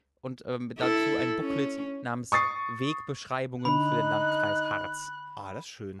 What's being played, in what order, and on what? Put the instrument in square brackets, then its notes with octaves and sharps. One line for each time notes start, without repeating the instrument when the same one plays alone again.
[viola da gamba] E4 A4
C#4
[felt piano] C#6 D#6 A6 C7
[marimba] D3 D4 [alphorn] D#4 [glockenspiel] B5 [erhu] F#6